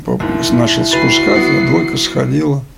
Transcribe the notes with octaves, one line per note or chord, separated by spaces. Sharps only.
D#2 G#2 E4
D2 F#4 B4 A6 C7
F#3 B3